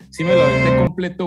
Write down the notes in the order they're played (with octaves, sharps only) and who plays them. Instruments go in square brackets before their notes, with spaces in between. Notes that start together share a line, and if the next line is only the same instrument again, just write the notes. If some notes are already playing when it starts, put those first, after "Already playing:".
[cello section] D2 C3 G3 C5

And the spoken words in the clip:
Sí me lo aventé completo,